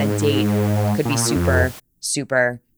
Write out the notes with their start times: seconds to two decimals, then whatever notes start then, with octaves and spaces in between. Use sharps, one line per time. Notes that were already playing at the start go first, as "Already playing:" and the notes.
Already playing: G#2
1.05 A#2
1.35 F2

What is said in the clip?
a date could be super, super